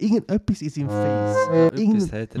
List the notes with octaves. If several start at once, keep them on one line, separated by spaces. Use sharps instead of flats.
G#2
C5
E3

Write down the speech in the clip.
Irgendetwas ist im Face. Ja, Irgend, hat er.